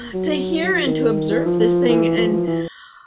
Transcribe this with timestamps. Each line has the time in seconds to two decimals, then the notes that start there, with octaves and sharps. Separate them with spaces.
0.14 F#3
0.63 F#3
0.73 F3
0.87 D#3
1.31 E3
1.46 F3
1.60 F3
1.89 E3
2.17 F3
2.33 F3
2.47 E3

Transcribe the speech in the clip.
To hear and to observe this thing and